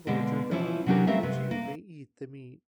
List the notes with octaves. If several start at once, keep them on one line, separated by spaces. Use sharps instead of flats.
B2 D3 G#3 A#3
E3 F3 C#4 E4
C3 F#3 C#4 D4 G4 A#4
G3 A3 C4 A#4 E5 F5
C3 B4
A#3